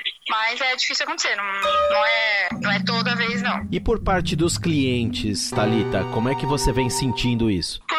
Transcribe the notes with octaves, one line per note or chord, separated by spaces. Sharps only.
D5 D#6 D#7
C3 F#3 G#3 A#3
G3 G#3
F2
D2 F3
F2 G#2
B3 C4
B2 G4 F#5 A#5